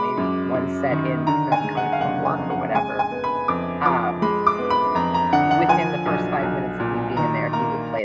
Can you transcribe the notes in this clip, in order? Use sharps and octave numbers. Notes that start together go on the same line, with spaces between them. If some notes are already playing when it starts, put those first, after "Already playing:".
Already playing: G#3 B5 D6
F#2
F#2
D#3
D3 A#5
G#5
G#3
F#5
F5
F#1 F#5
G#5
F2
F#5
G#3 G#5
G#5
B3
B5
F2 D6
F3 D6
G#3 B5
D6
B3
B5
F2 A#5
A#5
D3 F#5
F#5
F3 G#5
B1
B1
A#2
D#3 A#5
A#3 A#5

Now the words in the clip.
maybe one set in because I'm coming from work or whatever, um, within the first five minutes of me being there, he would play